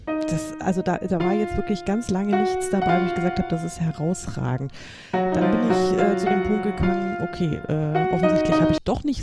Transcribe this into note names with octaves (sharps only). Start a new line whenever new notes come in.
D#4 D#5
F4 F5
F#4 F#5
F#5
F4 F5
F#3 F#4
D#4
F3 F4
F#3 F#4
F4 F5
F#4 F#5
F4 F5
F#4 F#5
D#4 D#5
D#4 D#5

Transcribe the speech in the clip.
das, also da, da war jetzt wirklich ganz lange nichts dabei, wo ich gesagt habe, das ist herausragend. Dann bin ich äh, zu dem Punkt gegangen, okay, äh, offensichtlich habe ich doch nicht